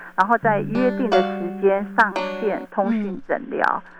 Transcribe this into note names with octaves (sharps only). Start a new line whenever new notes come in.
D3 G3
G3 D4 A6
F#4 D5 F5
F#3 D4